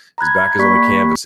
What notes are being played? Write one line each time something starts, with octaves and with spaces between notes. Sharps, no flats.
A#5 B5 F#6 G#6
A#3 G4 D5 B5 C#6 B6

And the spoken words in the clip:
His back is on the canvas